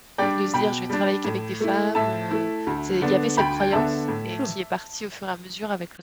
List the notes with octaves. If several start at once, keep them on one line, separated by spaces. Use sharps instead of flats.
G3 D4 D5 G5
B2 G5 B5
G3 D4
A2
A3 E4
A2 E5 A5
A3 E4
D2
D3 B3 D4
D2 G5 B5
G5
D3 B3 D4 E5 A5
A2